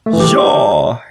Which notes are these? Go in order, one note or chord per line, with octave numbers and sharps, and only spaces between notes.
A3
E3
G4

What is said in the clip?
Ja!